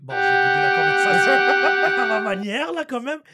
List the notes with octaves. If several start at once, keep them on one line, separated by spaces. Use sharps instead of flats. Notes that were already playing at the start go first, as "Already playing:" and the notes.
G4 F#5